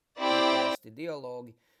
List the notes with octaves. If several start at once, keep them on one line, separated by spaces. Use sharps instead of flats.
C4 E4 G4 D5 G5